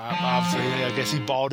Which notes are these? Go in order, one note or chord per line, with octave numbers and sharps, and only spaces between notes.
F3 A5
D#4 G#4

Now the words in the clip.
obviously I guess he bought